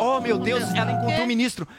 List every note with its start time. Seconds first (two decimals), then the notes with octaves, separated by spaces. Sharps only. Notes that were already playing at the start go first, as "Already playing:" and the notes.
Already playing: F5
0.18 A2 F#3 B3 D4
0.62 A#2 F3 G#3 F#5
0.85 F5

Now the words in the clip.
Oh, meu eu Deus, contestar. ela encontrou o ministro.